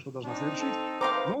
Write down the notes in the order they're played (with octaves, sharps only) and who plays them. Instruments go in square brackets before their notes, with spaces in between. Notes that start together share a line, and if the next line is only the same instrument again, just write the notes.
[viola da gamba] C4 D#4 [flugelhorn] D4
[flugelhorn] A4
[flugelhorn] B4 [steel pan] C5 A#5 [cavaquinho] F5 G5 D6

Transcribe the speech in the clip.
что должна совершить, но